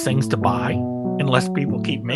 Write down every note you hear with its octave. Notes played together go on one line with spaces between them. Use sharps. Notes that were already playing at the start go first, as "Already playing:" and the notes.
Already playing: E4
A2
B2
B2
F#3
F#3
A2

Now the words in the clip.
things to buy unless people keep No,